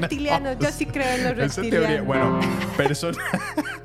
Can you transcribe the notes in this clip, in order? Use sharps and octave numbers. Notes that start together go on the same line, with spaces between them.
A2 C3 F3 G3 E5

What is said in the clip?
reptilianos. Yo sí creo en los Esa reptilianos. teoría, bueno, persona.